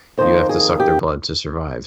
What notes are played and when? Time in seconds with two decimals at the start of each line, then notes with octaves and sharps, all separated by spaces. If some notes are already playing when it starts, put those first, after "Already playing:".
0.17 F2 D#3 A#3 C5
0.49 G#4
0.80 G4